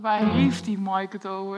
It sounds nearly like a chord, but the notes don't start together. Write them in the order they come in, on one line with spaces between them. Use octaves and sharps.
A3 G#3 F#2 F3 E3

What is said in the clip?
Waar heeft die Mike het over?